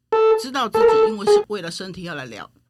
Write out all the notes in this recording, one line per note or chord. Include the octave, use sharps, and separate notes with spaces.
A4
A4
A#4
A4
G#4